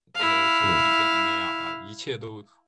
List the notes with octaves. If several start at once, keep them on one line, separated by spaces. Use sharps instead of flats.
E4 F5